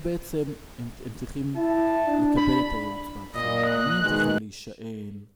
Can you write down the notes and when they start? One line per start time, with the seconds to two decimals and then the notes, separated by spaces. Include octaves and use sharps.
1.56 E4 A5
2.06 D4
2.37 B5
3.35 A#2 D#5
3.67 F#6
4.02 B2 D#3 G#3